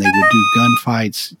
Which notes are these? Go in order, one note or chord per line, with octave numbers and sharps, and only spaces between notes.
G#5
A5
D#5
D#6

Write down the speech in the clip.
they would do gunfights.